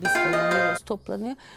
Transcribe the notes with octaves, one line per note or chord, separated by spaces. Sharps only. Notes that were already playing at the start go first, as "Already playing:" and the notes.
G5
F4 F5
D#5
C5 F5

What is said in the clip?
biz falan veriyoruz toplanıyor.